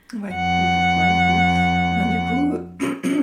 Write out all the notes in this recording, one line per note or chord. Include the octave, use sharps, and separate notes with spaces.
F2 F#5